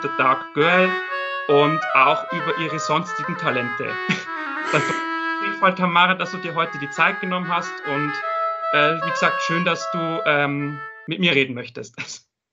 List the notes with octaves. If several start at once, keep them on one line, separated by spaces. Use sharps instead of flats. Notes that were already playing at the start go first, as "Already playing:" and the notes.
Already playing: E4
G#4
F#4
C#5
D#5
F#5
E5
C5
A4
C5
D#5
A4
C5
A4
G#4
F#4
E4
D#4
C#4
D#4
E4
F#4
G#4
F#4
G#4
F#4
E4
F#4
G#4
A4
G#4
E5
E5
C#5
C5
C#5
E5
A4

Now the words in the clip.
The Dark Girl und auch über ihre sonstigen Talente. Das auf jeden Fall, Tamara, dass du dir heute die Zeit genommen hast und äh, wie gesagt, schön, dass du ähm, mit mir reden möchtest.